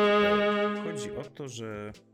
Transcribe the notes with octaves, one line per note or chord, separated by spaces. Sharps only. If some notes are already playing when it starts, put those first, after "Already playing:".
Already playing: G#3